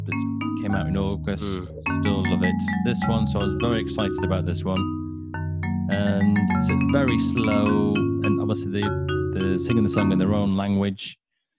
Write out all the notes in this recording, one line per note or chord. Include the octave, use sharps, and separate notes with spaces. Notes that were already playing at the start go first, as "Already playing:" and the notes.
Already playing: G#2 D#3
A#3 C#4
B3 D#4
D#2 D#3
F#2 D#3 A#3 C#4
G#3 B3
F#3 A#3
G#3
G#3
F#3
D#2 C#3 G#3
D#4 F#4
C#4 F4
D#4 F#4
F#2 D#3
B3 D#4
F#2 D#3
F#3 A#3
G#3
F#3
G#3
F#3 A#3
F2 C#3 F#3 A#3
A#3 C#4
C#4
B3 D#4
A#3 C#4
C#4
B3
A#3 C#4
G#2 D#3 C#4 F4
C#4 F4
C#4 F4
F2 C#3 F#4
D#4 F#4
C#4 F4
C#4 F4
D#4
F#2 D#3 A#3 C#4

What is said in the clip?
It came out in August. Mm. Still love it. This one, so I was very excited about this one. And it's a very slow, and obviously the the singing the song in their own language.